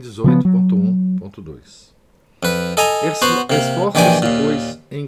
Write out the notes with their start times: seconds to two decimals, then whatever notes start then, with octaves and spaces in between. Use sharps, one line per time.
0.24 C#3 F3 B3
0.45 F#3
2.43 F2 B4
2.77 A4 D#5 G#5 A#5
3.22 B3 F#4 C5
3.50 C3 A#3
3.95 A#1 D#3 E3 G4 D5 G#5
4.22 D#2 A#2